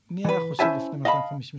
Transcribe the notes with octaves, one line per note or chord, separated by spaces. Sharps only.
E3 B4
C#4 E4 C5 E5 G#5 A5
D#5 F5 A5 B5